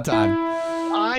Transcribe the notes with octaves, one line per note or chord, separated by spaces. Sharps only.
E4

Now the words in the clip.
uh, time. I